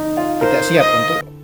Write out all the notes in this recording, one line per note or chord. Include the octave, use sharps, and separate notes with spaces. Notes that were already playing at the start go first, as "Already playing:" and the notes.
Already playing: D#4
F4
A#4 C5
D#5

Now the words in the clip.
tidak siap untuk